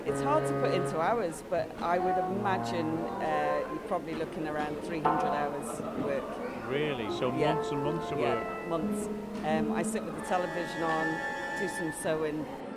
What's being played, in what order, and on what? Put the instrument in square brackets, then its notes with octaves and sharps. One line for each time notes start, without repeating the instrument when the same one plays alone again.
[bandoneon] C#3
[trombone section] F#4
A#2
G3
C5
[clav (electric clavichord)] A#3 C4 F4 A4 F#5 A#5
[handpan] F4
A4
F4
E5
G#3
A3
[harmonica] C#4 A5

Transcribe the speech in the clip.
It's hard to put into hours, but I would imagine uh, you're probably looking around 300 hours work. Really? So yeah. months and months of yeah, work? months. Um, I sit with the television on, do some sewing,